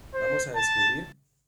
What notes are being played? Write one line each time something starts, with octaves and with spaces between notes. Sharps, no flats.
C5
A5